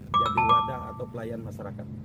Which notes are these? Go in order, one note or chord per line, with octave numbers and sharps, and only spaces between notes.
D6
E6
A5
D6